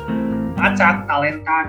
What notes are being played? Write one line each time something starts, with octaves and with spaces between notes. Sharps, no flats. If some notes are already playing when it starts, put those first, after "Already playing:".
Already playing: A#4
E3 A3 C4
A#2 G3 B3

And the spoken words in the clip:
acak, talenta